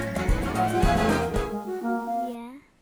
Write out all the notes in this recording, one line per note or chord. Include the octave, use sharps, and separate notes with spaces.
F#5
F4
F5
A3
A#4
G#4
G#3
F#4
A#3
F5